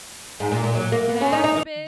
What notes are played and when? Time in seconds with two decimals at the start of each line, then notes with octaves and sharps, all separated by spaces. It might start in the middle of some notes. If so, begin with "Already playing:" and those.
0.40 G#2
0.52 A#2
0.64 A#2
0.75 F#3
0.92 A#3
1.09 B3
1.21 C#4
1.33 D#4
1.44 D#4